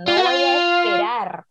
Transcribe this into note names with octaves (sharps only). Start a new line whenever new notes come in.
F4
F#4
F4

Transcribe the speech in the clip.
No voy a esperar